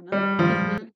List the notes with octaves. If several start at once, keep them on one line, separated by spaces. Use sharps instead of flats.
G3
F3